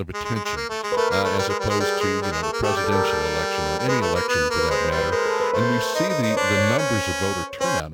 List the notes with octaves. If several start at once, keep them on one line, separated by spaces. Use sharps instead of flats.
G#3
G#3
G#3
G#3
A#3
A3
G#3
B4
A3 A#4
A#3
A3
G3
G#3
G3
G#3
G3 G#4
G#3
G3
G#3
A3
A#3
A3 G4
G3
A4
G3 A#4
G3
G#3 B4
A3
A#3
B3
A#3
B4
G#3 C5
C5
G3
B4
G#3 A#4
A4
B4
A3 C5
D#4
D#4
D#4
C#5
D4 C5
C#5
C#4
C#4 C5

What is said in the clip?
of attention uh, as opposed to you know the presidential election or any election for that matter. And we see the the numbers of voter turnout